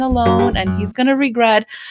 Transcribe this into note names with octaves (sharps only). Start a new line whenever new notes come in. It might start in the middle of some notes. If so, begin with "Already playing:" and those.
E2
F#2
G2
G2
F#2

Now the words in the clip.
alone and he's going to regret